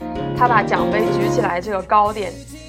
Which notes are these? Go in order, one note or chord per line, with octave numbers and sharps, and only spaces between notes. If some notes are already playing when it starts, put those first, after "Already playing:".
Already playing: F3 A#3 D#4 F4
C#3 G#3
D#3 G3 A#3 G4
G4
C3 F3 A#3 C#4
F4
C#3 G#3 G4
D#4